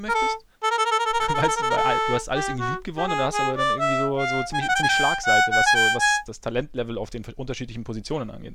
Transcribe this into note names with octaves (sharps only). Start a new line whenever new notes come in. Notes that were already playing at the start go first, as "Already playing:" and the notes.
A#4
A4
A4
A#4
A4
A#4
A4
A#4
A4
A#4
A4
A#4
A4
A#4
A4
A#4
A4
A#4
A4
G4
F#4
G4
G#4
G#4
D5
E5
F5
G#5
G5
F#5
G5
G#5
G5
F#5
F#5
G#5
G5
G#5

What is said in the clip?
möchtest. Weißt, weil du hast alles irgendwie lieb gewonnen und du hast aber dann irgendwie so, so ziemlich, ziemlich Schlagseite, was so, was das Talentlevel auf den unterschiedlichen Positionen angeht.